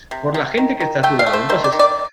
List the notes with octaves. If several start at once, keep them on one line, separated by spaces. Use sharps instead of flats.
C3
C3
D#3
D#3
A3 G5
F5
A3
C5
D#3 C5
D5
D#3
D5